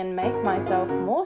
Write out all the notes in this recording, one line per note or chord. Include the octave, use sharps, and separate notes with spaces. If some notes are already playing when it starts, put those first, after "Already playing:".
G#1 F#4 A#4
A#4
F4 G#4
G#1
F4 G#4
C#3 F#4 A#4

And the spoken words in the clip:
and make myself more